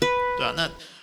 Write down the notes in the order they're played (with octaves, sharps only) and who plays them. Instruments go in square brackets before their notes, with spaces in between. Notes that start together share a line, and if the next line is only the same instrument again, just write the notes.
[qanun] B4